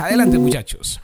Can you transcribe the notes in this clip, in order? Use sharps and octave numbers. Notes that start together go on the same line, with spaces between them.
B3
F#4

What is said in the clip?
Adelante muchachos.